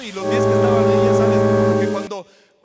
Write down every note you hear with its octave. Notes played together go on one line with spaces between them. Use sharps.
A2 G#3 A3 D#4 G4 C#5